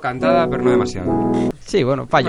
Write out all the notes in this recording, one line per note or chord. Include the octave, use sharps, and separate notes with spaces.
B1 B2 B3 C#4 F#4
C#4 F#4
B1 B2 G#3 B3 E4 G#4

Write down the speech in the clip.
Cantada, pero no demasiado. sí, bueno, fallo.